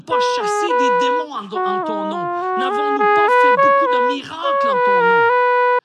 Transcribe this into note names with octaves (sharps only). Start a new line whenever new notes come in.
B4
G#4
B4
F#4
D#4
F4
F#4
G#4
G#4
B4
C#5
B4
C#5
B4
A#4
B4